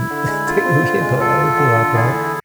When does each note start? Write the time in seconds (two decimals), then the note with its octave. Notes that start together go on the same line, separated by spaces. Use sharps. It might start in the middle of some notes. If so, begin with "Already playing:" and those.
Already playing: E4
0.10 D3
0.28 G#3
0.47 D3 F4
0.65 C4
0.83 D3
1.01 G#3
1.20 E2 F4 A4
1.38 A3
1.57 E2
1.75 D3
1.94 E2 E4 G#4
2.12 A3